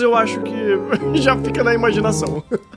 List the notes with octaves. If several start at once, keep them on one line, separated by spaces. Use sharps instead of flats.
G#2 F#3 A3 C#4 B4
A4
G#4
C#2 C#3 F#3 G#4
A4
E2 D#3 G#3 B3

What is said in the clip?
eu acho que já fica na imaginação.